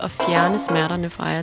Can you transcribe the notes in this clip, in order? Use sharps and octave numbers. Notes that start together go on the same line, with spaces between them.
C4 E4
C#4 F4
A#3 C#4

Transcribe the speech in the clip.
at fjerne smerterne fra jer.